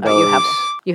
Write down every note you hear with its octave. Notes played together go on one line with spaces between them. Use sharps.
D6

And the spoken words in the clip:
those. Oh, you have a- you